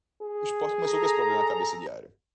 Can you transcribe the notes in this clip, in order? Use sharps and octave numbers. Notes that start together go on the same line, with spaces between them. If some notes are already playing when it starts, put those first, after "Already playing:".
G#4
A4 A#5